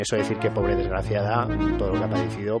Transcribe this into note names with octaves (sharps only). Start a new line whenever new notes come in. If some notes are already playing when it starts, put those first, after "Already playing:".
A2 C#4
F4
A1 F4
A2
A1 D#4
D#4
F4
A2 D#4
C#4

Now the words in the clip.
eso decir que pobre desgraciada, todo lo que ha padecido